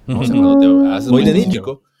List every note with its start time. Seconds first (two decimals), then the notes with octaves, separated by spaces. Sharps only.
0.12 A#3
0.30 C#4
1.05 B3
1.19 G#3
1.32 F#3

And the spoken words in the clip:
O sea, cuando te haces muy, de nicho.